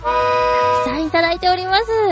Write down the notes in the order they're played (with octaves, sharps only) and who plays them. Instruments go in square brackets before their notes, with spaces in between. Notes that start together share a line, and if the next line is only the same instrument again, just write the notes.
[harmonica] B4 D#5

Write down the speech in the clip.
たくさんいただいております。